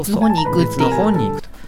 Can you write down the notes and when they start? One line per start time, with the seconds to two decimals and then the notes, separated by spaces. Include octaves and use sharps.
0.22 G#5
0.30 A5
0.37 A#5
0.45 A2 E3 G#3 B4 B5
0.80 A#4 A#5
0.92 G#5
0.97 A4 A5
1.14 D3 G3 A4 A5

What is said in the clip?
別の本に行くっていう。別の本に行くと。